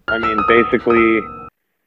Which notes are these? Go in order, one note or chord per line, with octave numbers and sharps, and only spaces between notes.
F6
E6
D#6
D#6
E6
D#6
E6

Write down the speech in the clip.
I mean, basically,